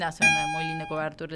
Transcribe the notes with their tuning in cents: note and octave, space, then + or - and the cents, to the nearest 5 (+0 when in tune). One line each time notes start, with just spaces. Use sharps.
G#5 -40